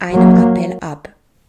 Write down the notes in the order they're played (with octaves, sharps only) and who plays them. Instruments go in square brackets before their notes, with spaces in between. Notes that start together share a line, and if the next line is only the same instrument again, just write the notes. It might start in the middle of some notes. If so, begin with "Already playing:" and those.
[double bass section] F#3 A#3